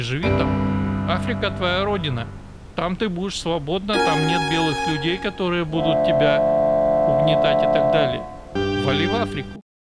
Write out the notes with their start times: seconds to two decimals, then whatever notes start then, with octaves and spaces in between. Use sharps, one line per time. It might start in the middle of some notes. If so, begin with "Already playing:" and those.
0.23 G1 C2 G3 D7
3.93 C#4 F#4 A#4 G#5
5.68 D3 F3 A3
8.55 G2 G4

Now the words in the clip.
живи там. Африка твоя родина. Там ты будешь свободна, там нет белых людей, которые будут тебя угнетать и так далее. Вали в Африку.